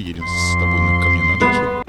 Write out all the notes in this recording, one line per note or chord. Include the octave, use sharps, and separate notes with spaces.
F2 C6
B3